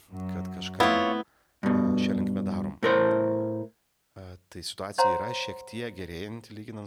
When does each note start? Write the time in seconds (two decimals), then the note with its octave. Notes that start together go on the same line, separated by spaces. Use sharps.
0.11 F#2 F#3
0.80 A3 B3 C4 E4 F4 C#5
1.63 G2 B2
2.83 A2 A#4 C5
4.98 C5 C#5 F#5 A#5 C6